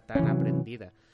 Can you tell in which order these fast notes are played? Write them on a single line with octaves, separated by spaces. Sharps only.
C#4 E3 C3 F#3